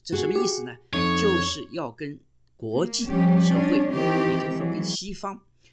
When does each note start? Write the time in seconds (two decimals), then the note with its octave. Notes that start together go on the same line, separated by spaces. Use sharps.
0.12 F#4 G#4
0.36 G4
0.94 F2 D#4 C#5
2.75 A#3
3.07 F3 G3 C#4 G4
3.50 C#4 D4
3.93 D#3 E3 C4 G4
4.53 E3 F#3 G#3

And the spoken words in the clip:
这什么意思呢？就是要跟国际社会，也就是说跟西方